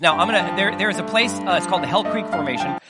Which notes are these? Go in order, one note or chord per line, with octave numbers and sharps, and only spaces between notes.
G2 G5
A5
G5
F3
G2
A3
G2
F3
G2 F5
A3 D#5
G2 F5
A5
F3 G5